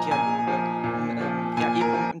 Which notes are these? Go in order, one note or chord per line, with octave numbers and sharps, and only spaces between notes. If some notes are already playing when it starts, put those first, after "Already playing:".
Already playing: A#2 F3 D#5 G#5 A#5
A#2 G#5
F3
A#2
F3
A#2 G#5
A#4
F3